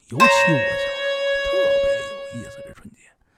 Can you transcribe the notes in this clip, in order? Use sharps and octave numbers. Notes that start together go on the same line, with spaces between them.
C5 C#5 A#5